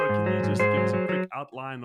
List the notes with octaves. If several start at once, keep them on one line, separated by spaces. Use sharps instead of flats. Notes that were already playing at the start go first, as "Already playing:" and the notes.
Already playing: G#4 C5
G#2
F#3
G#2
G#2 G#4 C5
F#3
F#3
F#3